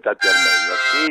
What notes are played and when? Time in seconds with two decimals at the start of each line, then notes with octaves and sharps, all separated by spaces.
0.22 F5 G5
0.69 G4 C5 E5 F5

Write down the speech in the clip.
Tati Almeida, que